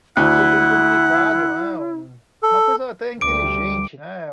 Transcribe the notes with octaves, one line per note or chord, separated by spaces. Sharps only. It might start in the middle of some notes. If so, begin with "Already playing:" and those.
D2 E4 F#5
A4
D2 G3 D6 D7